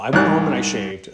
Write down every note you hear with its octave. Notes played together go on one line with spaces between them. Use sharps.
C2 G#2 F#6